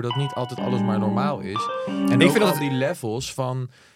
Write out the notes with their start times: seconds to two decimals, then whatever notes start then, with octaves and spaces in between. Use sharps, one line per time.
0.11 F#5 B5
0.58 G3 G#3 D4
1.56 A#4 D6
1.69 C5
1.87 G3 C#4 D5
2.28 A#4 G5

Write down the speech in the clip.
Dat niet altijd alles maar normaal is. En Ik ook vind al dat- die levels van